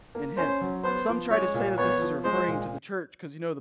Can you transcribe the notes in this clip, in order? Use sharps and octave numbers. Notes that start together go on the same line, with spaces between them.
A#3
C#4 C5
F#3
B3 C5
F3
G#3 C#5
A#2
B3 C#5
F3
G#3 C5
A#2